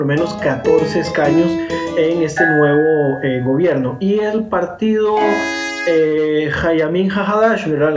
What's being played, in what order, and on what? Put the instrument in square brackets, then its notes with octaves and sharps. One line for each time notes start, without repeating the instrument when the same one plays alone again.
[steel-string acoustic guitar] G#3
E5
A4
G#3
C5
E4
B4
D4
D4
[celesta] D#5 F#5 G5 F#6 G#6 A6
[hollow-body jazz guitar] C#4 E4 F#5 [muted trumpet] G#4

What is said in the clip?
lo menos 14 escaños en este nuevo eh, gobierno. Y el partido eh, Hayamin Hahadash, ¿verdad?